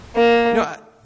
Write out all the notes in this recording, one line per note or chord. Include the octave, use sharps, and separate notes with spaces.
A#3